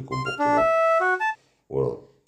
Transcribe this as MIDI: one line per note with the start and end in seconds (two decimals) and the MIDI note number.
0.12 0.23 84
0.26 0.35 89
0.39 0.57 62
0.57 0.98 76
1.00 1.14 66
1.20 1.29 81